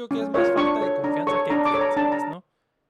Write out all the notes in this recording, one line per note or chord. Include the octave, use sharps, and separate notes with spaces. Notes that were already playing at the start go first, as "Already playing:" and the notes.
C#4
F4 A#4 C#5
D4 C#6
A4 C#5
D4 A#5
A4 C#5 C#6
D4 A#5
D6
A4 C#5
A#5
D4 A5
A#5